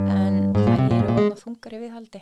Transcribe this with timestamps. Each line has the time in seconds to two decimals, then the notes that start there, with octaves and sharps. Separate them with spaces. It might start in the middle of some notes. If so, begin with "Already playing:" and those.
Already playing: G2
0.55 G#2
0.67 A#2
0.78 C3
0.91 A#2
0.99 G#2
1.08 A#2
1.17 G#3